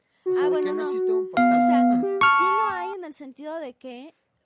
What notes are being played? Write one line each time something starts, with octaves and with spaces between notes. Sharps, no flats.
F#4
B3 F5
G4
A5 C#6 F6